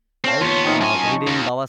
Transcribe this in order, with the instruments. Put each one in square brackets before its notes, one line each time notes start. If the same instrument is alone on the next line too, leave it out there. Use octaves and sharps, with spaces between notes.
[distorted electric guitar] C4 [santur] C#5 F5 A5
[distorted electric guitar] D#2 B3 [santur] F4 C#5
[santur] C4 D#4 A#4
[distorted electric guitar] F#2 G#5 [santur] A5 B5 C#6
[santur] D#5 C#6
[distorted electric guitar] D#2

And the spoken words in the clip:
right? Uh, reading Baba